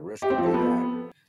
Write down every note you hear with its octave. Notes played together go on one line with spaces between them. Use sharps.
G4
C4
F3
A4
B3